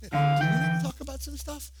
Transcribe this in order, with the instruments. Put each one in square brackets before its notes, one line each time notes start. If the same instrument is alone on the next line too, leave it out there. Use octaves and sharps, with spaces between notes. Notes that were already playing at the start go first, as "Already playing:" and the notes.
[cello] D3 [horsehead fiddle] F5
[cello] E3 [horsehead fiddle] G5